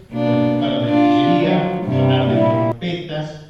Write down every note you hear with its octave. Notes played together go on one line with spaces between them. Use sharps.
B2 A#3 D4
D4 F4
F3 F#3
G2 C3 G3
A#2 G3 E4